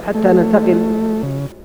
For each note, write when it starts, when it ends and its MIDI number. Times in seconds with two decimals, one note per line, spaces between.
0.15 1.22 57
1.23 1.46 49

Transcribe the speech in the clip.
حتى ننتقل